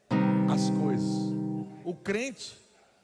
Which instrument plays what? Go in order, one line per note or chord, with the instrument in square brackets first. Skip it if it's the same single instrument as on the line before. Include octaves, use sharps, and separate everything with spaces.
[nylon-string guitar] C3 D#3 G3 B3 D#4